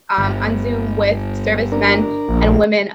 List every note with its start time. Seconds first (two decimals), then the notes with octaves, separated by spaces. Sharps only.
0.18 G1
1.72 D4 A#4
2.28 A#1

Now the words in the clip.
um, on Zoom with servicemen and women